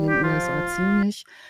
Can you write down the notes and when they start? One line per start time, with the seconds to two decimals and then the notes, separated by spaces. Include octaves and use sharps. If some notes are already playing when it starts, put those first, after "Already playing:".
Already playing: G3
0.09 G4
0.24 F3 F4